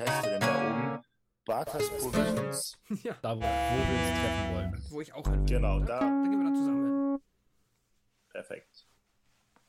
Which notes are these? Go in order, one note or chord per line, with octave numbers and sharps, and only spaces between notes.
C#3 C#4 D#4 F#4
D#5
D3 A#3 C#4 G#5
G#4
F3 A3 D4
C#3
C#2 E3 F5
F#2 F3 B3 E5
G1
C#4